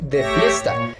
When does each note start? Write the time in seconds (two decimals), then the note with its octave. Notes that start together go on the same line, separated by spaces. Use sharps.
0.13 A3 G4 C#5 E5 A#6
0.57 A#2 C#5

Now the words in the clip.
de fiesta.